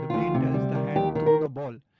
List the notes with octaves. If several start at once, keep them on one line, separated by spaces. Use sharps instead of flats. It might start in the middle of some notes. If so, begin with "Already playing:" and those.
Already playing: D#3
D2 F4
C3
G3
D#3
D#2 G4
D#3
A#4